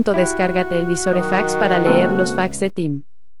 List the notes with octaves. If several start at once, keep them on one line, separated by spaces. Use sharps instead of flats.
E4 F#4 G4
D#3 F#3 D#5
C#2 A#3 C4 A4